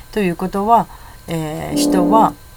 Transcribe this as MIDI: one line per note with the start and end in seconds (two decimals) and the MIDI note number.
1.72 2.28 53
1.72 2.28 56
1.72 2.28 59
1.72 2.28 62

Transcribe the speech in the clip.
ということは、えー、人は、